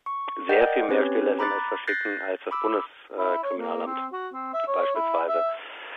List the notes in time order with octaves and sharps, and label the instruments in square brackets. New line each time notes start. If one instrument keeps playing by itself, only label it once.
[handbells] C#6
A#4 D5 D#5 F#5 G5 G6
C4 C#4 G4 B4 C#5
A#5 B5 D6 F#6 A6
F#6 G6 A6 A#6 C7
B5 D6 E6
[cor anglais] E4
C#5
A#3
C4
F#4
C4
E5
C#5
E4
E5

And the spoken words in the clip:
sehr viel mehr stille SMS verschicken als das Bundeskriminalamt beispielsweise.